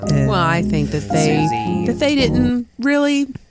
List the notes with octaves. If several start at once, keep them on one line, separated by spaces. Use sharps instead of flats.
C#2 B2 G#3 D#5
C#2 B2 G#3
F2 C#3 F3 G#3 F5
F#5
G#5
F2 C#3 F3 G#3
F#1 F2 D#3 F#3